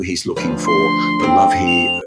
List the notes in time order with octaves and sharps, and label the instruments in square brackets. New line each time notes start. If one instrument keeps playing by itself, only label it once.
[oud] D2 F3 B4
[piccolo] C6
[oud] F2 C4
[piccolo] F7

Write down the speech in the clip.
He's looking for the love he